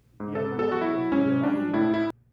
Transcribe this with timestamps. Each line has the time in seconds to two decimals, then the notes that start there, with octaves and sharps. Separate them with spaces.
0.20 G#2
0.35 A4
0.51 B3
0.59 A4
0.72 F#4
0.81 F#3 E4
1.12 G#2 C#4
1.43 G#2 D4
1.73 A2 E4
1.94 E4